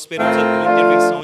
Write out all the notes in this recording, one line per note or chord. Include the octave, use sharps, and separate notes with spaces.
A2 A3 C4 F4 A#4
F3 A3 D4 F4